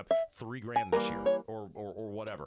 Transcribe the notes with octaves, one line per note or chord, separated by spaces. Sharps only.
E5
G#5
E3 G3 A#3 A#4
C#5